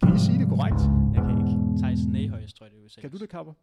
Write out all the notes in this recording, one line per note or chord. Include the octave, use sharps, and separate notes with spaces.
G#2 C3 F3 G3
G1 C#2 G#2
E2 G#2 B2